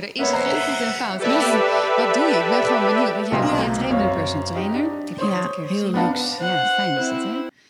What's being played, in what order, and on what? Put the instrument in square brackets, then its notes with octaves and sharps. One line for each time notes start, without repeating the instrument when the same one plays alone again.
[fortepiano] A#3 B3 C#5 [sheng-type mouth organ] E5 F#5
[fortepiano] C5 A#5
[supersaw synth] G4 A4 B4 D5 E5
[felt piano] B1 C3 A#3 D#5 G5 C6
F#2 C4 C#5 F5
D#4 G4 D#5
D4
C5 C#5 C6 D#6
B3 D4 F5 F#5 A5
[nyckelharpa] C5 F#5
C4 E4